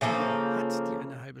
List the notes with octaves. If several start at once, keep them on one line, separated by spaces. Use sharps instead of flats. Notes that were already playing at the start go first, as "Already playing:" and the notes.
C#3 F3 A#3 A4